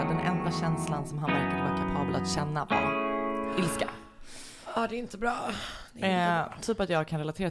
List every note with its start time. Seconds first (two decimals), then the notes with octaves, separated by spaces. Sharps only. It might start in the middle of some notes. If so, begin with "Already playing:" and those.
Already playing: E2 D#3 F#3 A3
1.28 F#2 E3 B3 D#4
2.71 A3 C#4 E4 G#4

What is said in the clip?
här, den enda känslan som han verkade vara kapabel att känna var ilska. Ja, det är inte bra. Det är inte Eh, typ att jag kan relatera